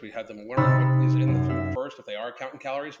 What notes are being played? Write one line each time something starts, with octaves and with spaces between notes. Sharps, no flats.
C3 D#4 B5 E6 A6 C#7
F#2
E5